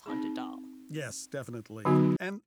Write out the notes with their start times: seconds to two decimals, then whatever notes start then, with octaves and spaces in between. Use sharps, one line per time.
0.06 C4 D#4 G#4
1.85 D3 F#3 B3 D#4 F#4